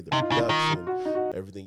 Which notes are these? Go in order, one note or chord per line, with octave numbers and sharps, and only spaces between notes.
C3 D#4
F4
C#3 D#4
F4
D#3
F#4
D#4
F#4